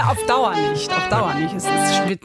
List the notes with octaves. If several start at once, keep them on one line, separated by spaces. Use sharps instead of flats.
D3 G3 B3 A4
G#4
F#4
G4
D3 G3 B3 D4 G4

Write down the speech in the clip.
auf Dauer nicht, auf Dauer ja. nicht. Es, es wird